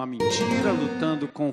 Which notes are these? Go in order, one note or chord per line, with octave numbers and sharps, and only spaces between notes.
A#4
C5
A#3
C4
B3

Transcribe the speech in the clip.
a mentira, lutando com